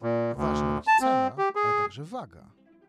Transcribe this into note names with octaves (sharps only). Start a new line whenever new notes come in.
A#2
D2
A5
C4
G4
G#4